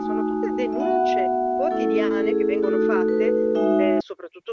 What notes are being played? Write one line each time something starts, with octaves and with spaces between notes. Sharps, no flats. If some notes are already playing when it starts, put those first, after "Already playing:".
Already playing: A3 D#4 F#4 G#5
E5
B3 F#4 F#5
A3 C#4 E4 A4
G#4
A3 D#4 F#4 A4
B4
G#3 D#4 F#4 E5